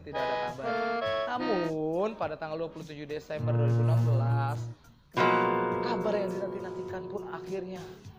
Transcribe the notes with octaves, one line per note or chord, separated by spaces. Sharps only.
B4 D#5 G#5
A3 A#3 F5
C#5 E5
F3 D#4
A#2
B2 F3 F#3 G#3 A#3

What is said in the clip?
tidak ada kabar. Namun pada tanggal 27 Desember 2016, kabar yang dinanti-nantikan pun akhirnya